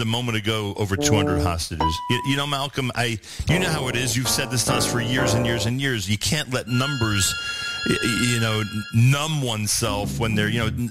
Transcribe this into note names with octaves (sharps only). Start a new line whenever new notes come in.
D3
B5
C#2 F#2
A2 A#3
G#1 D3 C#4 D4 F#5
D2 G2 F3 A3
F6 G#6
C2 C4 C#4
C2 C#3 G3 B3
D3 F3 G#3
E2 C3